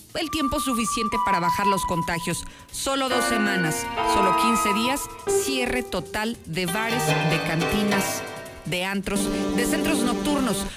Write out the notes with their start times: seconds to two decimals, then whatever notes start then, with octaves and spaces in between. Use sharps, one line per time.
0.24 D6
1.11 B5
3.10 A#3 C4 F4 D5 G#5 F#6
3.97 E4 A4 F5 G5 B5 D#6
5.27 G4
6.68 G4
6.89 D#3 D#4 G4 A5
7.07 D#3 E3 D4 F4 B4 C5
7.29 F#4 D5 D#5 F#5
7.60 B2 D3 C4 F#4 G4
7.91 B2 G3 E4 F#4 C5 A#5
9.16 D2 G3